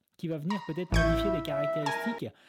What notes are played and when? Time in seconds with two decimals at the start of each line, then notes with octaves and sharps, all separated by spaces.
0.50 A#5
0.92 A1 E4 E5 C#6 G6
1.49 E5
1.86 A#4 G#5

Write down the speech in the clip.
qui va venir peut-être modifier des caractéristiques